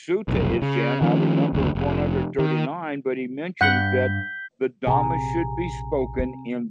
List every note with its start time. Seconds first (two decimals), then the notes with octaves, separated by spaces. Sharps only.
0.28 F1 B1
0.62 C#3
1.01 D#3 F3 A3 C#4
1.53 F#1 D2
1.75 F1
2.39 D#3
3.61 G2 F#5 G6 B6 G7
4.87 A#1 C3 G#4 G#5 A#5
6.19 C4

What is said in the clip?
sutta it's in out of number 139, but he mentioned that the Dhamma should be spoken in